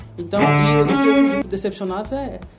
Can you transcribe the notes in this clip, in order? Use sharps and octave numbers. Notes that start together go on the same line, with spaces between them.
D3
C#4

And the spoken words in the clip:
Então, e esse outro grupo de decepcionados é,